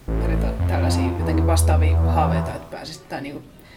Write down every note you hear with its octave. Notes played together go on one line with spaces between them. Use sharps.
A1
F2
E2